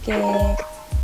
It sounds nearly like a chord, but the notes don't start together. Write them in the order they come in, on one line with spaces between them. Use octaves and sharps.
A#5 G#5 D#5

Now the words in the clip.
que